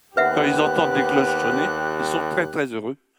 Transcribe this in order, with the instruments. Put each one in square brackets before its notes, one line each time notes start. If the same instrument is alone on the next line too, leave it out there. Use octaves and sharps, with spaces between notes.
[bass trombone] D#2 [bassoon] B3 [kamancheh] G4 F#6 [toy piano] B4 E5 F#5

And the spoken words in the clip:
Quand ils entendent les cloches sonner, ils sont très très heureux